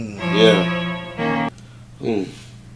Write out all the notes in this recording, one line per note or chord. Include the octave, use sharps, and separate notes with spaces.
F3 E4 C#5
D#3 A#3 C#4